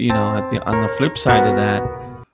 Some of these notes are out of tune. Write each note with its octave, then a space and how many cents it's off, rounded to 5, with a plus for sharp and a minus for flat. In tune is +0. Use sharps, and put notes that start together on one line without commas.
C4 +0 A5 +0
A#4 +0 C#5 -30
B3 +0 F#4 +0 A#4 +0